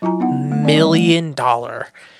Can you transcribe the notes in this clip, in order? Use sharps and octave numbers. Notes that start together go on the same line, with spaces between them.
F#3 E4 F4 G#5 A#5
B3 D#4 F#5
A3
C4 D5 G#5
D#3 G3
A3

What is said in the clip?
million dollar.